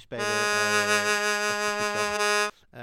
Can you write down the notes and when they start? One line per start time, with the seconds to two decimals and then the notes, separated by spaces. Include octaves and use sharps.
0.19 G#3
2.18 G#3